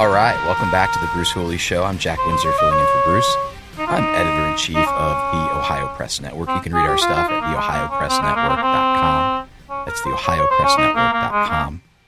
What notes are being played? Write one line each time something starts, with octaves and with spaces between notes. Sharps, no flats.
A#4
C5
C5
C#5
D#5
C#5
D#4
F4
D#4
D#4
C#4
C4
G#4
G4
F4
F4
D#4
A#3
G#3
A#3
C#4
C4
G#3
A#3
C4
A#3
C4
C#4
A#4
C5
C#5
C#5
C5
C#4
D#4
A#3
A#3
G#3
A#3